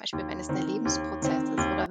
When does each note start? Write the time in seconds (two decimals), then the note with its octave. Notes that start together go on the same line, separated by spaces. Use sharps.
0.13 D#2
0.49 D#3 C4
0.85 D#2
1.22 D#3 C4
1.58 D#2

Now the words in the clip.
Beispiel wenn es der Lebensprozess ist oder